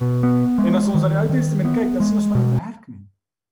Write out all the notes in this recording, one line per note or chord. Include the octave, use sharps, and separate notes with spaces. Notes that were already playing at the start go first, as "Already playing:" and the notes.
Already playing: B2
B3
G#3
D#3
D#3
B3
G#3
B2